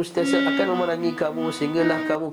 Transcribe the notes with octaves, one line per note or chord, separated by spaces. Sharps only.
C#4
B3
B3
B3
D#4